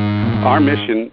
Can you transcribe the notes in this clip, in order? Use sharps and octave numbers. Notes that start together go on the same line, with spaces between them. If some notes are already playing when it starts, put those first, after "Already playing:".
Already playing: G#2
A#2
G#2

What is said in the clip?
Our mission